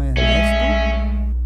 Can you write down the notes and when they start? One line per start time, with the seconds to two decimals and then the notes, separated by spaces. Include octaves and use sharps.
0.17 B1 G#3 A3 C#4 E5